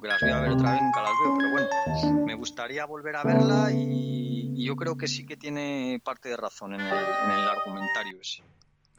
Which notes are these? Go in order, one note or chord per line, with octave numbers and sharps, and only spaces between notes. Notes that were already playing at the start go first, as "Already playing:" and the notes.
G#6
D2
C3
G#5
C#6
C6
C#4
G#6
C#5
A5
D#2
D4
C#3 A3 B3
D4
G4 D5 D#5 G5
A#5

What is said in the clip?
que las voy a ver otra vez, nunca las veo, pero bueno, me gustaría volver a verla y, y yo creo que sí que tiene parte de razón en el, en el argumentario ese.